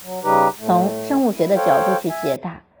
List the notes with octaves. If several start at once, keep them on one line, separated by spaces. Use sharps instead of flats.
F#3
C#3 G3 D#4 G4 B4
A2 A3
E4
A4 C5 C#5 F5 G5
E5 G#5